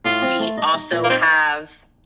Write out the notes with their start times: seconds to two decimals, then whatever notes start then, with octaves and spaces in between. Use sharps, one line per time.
0.05 A2 F4
0.22 C4
0.39 A3
0.57 D#4
0.74 D#4
0.92 A#2
1.04 A#3
1.10 C4 D#4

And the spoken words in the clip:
we also have